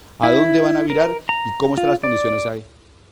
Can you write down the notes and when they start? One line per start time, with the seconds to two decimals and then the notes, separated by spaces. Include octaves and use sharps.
0.23 E4
0.90 A#4
1.29 A#5
1.78 F4
2.03 D5